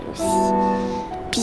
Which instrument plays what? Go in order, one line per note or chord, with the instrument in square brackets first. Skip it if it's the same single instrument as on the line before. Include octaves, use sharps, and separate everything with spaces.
[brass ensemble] G3 B3 F#4 A5